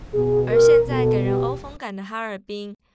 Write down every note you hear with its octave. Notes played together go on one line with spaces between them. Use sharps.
B2 G#4
A#4
B2 A4
G4